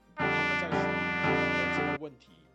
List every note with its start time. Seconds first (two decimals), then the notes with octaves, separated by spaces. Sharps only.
0.19 F2 D3 G3 D4
0.71 F2 D3 G3 D4
1.24 F2 D3 G3
1.76 D3 G3